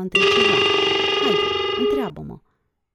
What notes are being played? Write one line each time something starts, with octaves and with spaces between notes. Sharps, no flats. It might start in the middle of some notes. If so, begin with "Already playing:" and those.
G4 G#4